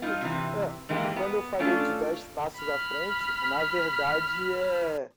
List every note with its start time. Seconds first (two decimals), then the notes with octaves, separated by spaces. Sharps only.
0.02 G2 D#4 F4
0.21 C3 E3
0.89 G#2 E3 G#3 A#3 G4
1.16 B3
1.59 A3 C#4 D4 F4 A4
2.56 B5 F6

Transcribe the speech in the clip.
isso? É, quando eu falei de 10 passos à frente, na verdade é